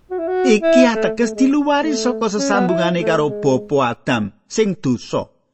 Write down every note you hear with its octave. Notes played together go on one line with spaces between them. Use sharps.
F#4
E4
F#4
E4
A3
A3
G#3
A3
C#4
B3
E4
A3
G#3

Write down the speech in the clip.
Iki ateges diluwari saka sesambungane karo Bapa Adam sing dosa